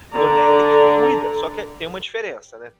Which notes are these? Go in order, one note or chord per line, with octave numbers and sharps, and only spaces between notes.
D3 D5 A#5